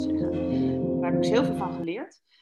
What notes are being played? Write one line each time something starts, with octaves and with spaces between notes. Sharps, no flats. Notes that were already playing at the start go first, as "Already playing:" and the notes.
Already playing: F2 D#4
F3
C3
F3
F3
F3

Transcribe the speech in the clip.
zeggen. Daar heb ik dus heel veel van geleerd.